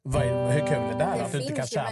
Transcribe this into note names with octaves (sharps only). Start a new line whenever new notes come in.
F2 B2 G3 G4